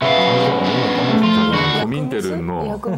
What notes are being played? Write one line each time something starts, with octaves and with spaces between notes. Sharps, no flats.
C2 C#3 B3 E5 F5
F#3
D4 G#4
A3
F3 F4
D3 D4 D#4 F#4 B5